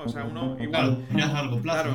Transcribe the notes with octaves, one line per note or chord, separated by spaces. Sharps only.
A#2
A#2
C3
A#2
C3
D#3